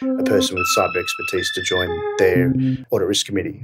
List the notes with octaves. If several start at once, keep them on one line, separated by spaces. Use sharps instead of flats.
C4
E6
A6
G#4
C3
C3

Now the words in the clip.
a person with cyber expertise to join their audit risk committee.